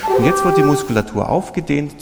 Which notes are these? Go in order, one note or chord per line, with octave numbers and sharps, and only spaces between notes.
A5
G4
C5
G4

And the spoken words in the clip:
Und jetzt wird die Muskulatur aufgedehnt.